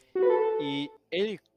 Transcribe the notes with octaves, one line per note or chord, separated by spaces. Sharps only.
F#4
B4
A4